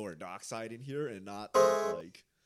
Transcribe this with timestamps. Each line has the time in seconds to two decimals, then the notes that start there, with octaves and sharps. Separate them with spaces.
1.54 G#3 A3 G#4 A#4 C5 C6